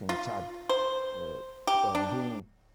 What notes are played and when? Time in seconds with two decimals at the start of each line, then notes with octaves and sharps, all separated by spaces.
0.09 F4
0.69 C5
1.67 G4
1.95 D4